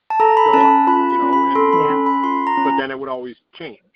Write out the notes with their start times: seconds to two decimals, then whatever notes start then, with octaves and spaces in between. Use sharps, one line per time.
0.10 A5
0.20 A4 A#5
0.37 B5
0.54 C#4 A5
0.87 F4 B5
1.10 B5
1.22 C#4
1.33 B5
1.55 A4 C6
1.72 B5
1.90 C#4
2.06 B5
2.24 F4 C6
2.47 A#5
2.57 C#4